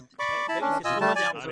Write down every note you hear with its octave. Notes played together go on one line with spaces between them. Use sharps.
D5 B5 C#6 D6
E4 A5 B5
C#4 D4
F4 D#5 G#5 E6
G3 A3 A5
D5 G#5